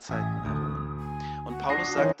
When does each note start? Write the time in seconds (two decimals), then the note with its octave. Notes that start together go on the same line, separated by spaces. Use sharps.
0.09 A1 E5 G#5 D#6
0.45 D2
0.99 G#5
1.48 F#4
1.69 D4 D#6 A#6 C7
1.96 D#3 E3 C#4 D#4 C5 C#5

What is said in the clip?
Zeiten errungen. Und Paulus sagt,